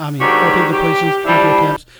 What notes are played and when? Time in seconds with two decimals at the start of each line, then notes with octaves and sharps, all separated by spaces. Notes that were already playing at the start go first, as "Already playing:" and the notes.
0.20 G#2 D#3 F#3 D4 F#4 G4
0.71 G4
1.25 F3 G3 D4 E4